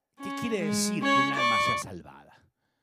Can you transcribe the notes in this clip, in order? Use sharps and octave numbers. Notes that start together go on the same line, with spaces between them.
C#4
G#3
C#4 C#5
D5 C#6